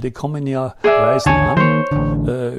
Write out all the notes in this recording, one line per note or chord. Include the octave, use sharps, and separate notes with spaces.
G#4 D5 E5
A1 D#2 D3 C#5 G#5 A5
D#3 A#3 C5 C#5
A1 D3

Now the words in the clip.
die kommen ja, reisen an äh,